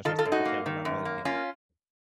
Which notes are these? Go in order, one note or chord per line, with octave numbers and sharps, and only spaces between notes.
D#3 F4 A4
F4 A4
F#2
D#4 F#4
A#3
D#3
F#2
A#3
A#3 C#4 F4